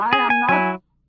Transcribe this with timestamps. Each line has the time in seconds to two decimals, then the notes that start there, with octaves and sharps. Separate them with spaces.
0.13 G#4
0.30 G#5
0.49 F#3 E4 G#5